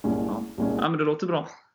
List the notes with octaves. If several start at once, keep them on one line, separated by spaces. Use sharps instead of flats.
C2 A#2 G#3 C#4
C2 A#2 G#3 C#4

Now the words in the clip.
Ja, ja men det låter bra.